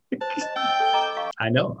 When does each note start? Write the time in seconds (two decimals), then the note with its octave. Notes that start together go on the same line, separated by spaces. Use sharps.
0.21 C5 A5
0.41 D#5
0.56 C#4 G5 E6
0.80 A4
0.93 D#5 A#5 D6
1.16 D#5 F5 C#6